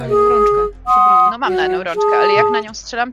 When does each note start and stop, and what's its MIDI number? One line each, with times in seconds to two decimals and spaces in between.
0.08 0.65 68
0.86 1.27 78
0.86 1.27 84
0.86 1.27 87
1.44 1.76 66
1.95 2.57 68
1.95 2.57 81